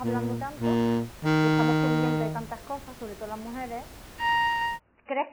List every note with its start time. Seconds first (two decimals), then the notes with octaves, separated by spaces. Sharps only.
0.04 A#2
0.59 A#2
1.24 D#3
4.21 A#5